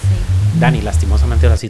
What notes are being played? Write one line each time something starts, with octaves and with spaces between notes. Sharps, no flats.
G2
F1
F#2
G#2
E3
D#3
B1
E2
C#2
C2
D#2